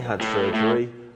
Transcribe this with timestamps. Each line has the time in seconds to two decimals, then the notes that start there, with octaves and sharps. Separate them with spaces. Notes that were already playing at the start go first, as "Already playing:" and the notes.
0.21 A2
0.53 A2